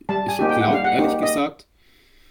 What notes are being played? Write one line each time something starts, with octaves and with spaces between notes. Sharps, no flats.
G3 A5
G#5
A#3 D#4 G4
G5
F#5
G3 F5
F#5
A#3 D#4 G4
D#5